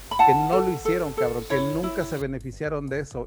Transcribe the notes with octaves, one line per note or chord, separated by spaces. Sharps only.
B5
E4 F#5 A5
A4
A4
A4
E4 C#5
E4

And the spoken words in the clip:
que no lo hicieron, cabrón, que nunca se beneficiaron de eso.